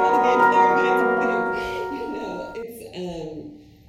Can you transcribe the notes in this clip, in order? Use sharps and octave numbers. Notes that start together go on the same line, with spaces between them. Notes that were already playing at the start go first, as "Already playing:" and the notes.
Already playing: F#3 A#4
B3
B3
F#3 A#4
F#3
F#3
F#3
A#3
A#3